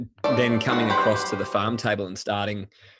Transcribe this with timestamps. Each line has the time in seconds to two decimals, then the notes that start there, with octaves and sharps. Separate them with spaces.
0.24 A3 D5
0.69 G#3 B3 F#4 F#5
0.90 G4 B4 C5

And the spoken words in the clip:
then coming across to the farm table and starting